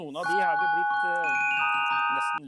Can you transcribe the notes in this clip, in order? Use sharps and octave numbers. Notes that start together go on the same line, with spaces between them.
G#5 C#6 F#6
G#5 C#6 F#6
C#6 F#6
C#6 F#6 D#7
D7
D#7
F7
A#5 D#6 G6 E7
F7
A#5 D#6 G6